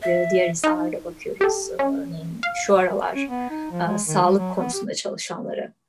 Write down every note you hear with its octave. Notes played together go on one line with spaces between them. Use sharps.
E5
D#4
G4 A4
C#4
F5
C#4
B3
D#4
F3
G#3
D#3
G3
F#3
B3
G4